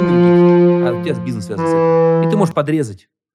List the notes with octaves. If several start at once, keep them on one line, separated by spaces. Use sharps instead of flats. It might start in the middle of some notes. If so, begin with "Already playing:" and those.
Already playing: F3
E3